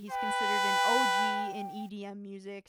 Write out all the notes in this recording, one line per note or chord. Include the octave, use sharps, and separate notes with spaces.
B4 G5